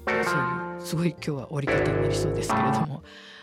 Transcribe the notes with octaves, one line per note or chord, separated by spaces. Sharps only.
A3 F#4 A4 A#4 C5 D5
F3
G#1 D4 E4 F#4 C#5 D5
A2 C#3 G3 A3